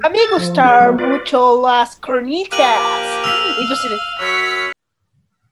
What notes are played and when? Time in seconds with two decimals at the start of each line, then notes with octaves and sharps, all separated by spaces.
0.19 A4 A6
0.38 F3
0.64 G#4 C#5
0.80 F#3 A3 B3
0.99 F4 B4 D5
2.52 F3 A#3 G4 D6 F#6 D#7 F#7
3.24 F5 E6 F6 F7
4.19 F#2 F#3 B6 C#7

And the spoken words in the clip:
A mí gustan mucho las cornitas. Y yo sí